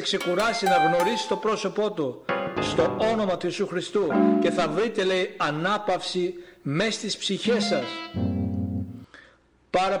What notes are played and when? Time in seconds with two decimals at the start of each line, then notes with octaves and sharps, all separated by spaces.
0.21 C#4
0.40 F5
0.66 G5
1.00 A5
2.29 G3 C4 F4 G#4 B4 C#5
2.57 G#1 D2 G#3 G#4 A5
2.78 G2 B2
3.01 B1
4.10 G3 A3 D4 F#4
7.45 G#3
7.63 F5
7.82 E4
8.14 F#2 A2 F3 G3 A#3 C4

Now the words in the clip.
ξεκουράσει, να γνωρίσει το πρόσωπό Του στο όνομα του Ιησού Χριστού και θα βρείτε λέει ανάπαυση μέσα στις ψυχές σας. Πάρα